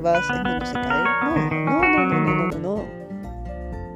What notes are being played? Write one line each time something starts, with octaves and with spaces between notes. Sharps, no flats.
B4
B3
B3
B3
B3
A#4
C#5
B3
D#3
D#3
C#4
F#4
F#3
D#3
F#3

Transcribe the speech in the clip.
va, el mundo se cae. No, no, no, no, no, no, no, no.